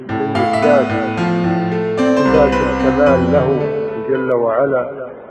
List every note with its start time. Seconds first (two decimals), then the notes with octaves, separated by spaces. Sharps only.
0.09 A2
0.35 A2 F5
0.53 E5
0.62 B3
0.89 A2
1.17 F3
1.44 A2
1.71 A3
1.97 C4 D5
2.16 C5
2.25 C2
2.34 B4
2.52 C4 B4
2.79 C4
3.06 F2 B4
3.34 D3
3.60 A3
3.88 A3
4.15 B4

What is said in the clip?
من إثبات صفات الكمال له جل وعلا